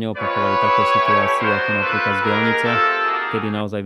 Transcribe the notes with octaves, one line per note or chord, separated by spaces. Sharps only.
G#3 C4 F4 B4 C#5
B3 E4 G4
A3 C#4 E4 G4
B3 D4 F#4 A#4 C5
A#3 C#4 F4 A4 B4
A#3 D#4 G4 G#4 A#4
A3 C4 F4 G4 A4
A#3 D#4 F#4 G#4